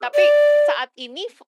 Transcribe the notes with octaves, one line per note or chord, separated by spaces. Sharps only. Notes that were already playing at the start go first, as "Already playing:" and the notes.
D5